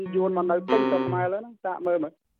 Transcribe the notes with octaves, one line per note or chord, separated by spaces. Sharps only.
F#3
C3 C#4 F#4 A#4
B2